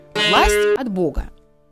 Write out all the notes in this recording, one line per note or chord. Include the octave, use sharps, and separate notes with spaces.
G#3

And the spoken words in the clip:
Власть от Бога.